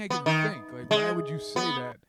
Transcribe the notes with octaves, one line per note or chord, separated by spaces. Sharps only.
B3
D#3
G#3
B3